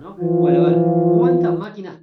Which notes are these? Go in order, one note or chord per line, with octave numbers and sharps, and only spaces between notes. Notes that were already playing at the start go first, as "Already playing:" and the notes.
E3 F3 F4